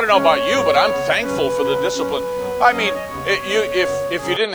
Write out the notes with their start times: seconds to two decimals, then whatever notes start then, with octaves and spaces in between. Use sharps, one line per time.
0.12 C#3 G#3 C#4 C#5
0.48 G#2 F#3 B3
0.85 C#3 B3
1.22 D#2 C#3 F#3 C#4 B4
1.59 C#3 F#3 C#4
1.96 F#2 F#3 C#4 B4
2.32 F#2 F#3 B3
2.69 F#2 F#3 C#4 D#5
2.82 C#5
2.94 D#5
3.07 D#2 C#3 B3 C#5
3.43 C#3 G#3 B3
3.80 F#2 C#3 B3
4.17 C#3 F#3 G#4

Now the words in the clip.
don't know about you, but I'm thankful for the discipline. I mean, you, if, if you didn't